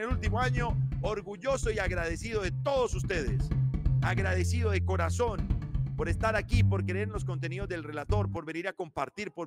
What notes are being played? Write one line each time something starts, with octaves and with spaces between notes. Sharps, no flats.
F2
G2
C3
D3
C3
C3
D3
C3
A#2
F2
A#2
G2
A#2
G2
G2
A#2
C3
F2
C3
A#2
G2
C3
D3
C3
D3
C3
A#2
F2
G2
G2
A#2
D3
C3
C3
G2
F2
G2
A#2
G2
C3
A#2
G2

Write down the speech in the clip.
el último año. Orgulloso y agradecido de todos ustedes. Agradecido de corazón por estar aquí, por creer en los contenidos del relator, por venir a compartir, por